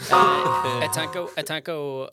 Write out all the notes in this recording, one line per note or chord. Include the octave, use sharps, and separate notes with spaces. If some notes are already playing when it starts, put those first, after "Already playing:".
F#4 C5 A#5 C#6 D#6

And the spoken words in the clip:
Eh, jeg, tenker, jo- jeg tenker jo